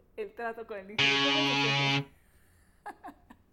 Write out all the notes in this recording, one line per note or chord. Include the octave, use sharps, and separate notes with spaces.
C#3